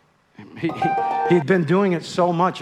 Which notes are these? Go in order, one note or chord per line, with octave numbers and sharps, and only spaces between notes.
D#6
G5
A#3
A5
A#4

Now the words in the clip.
he, he, had been doing it so much.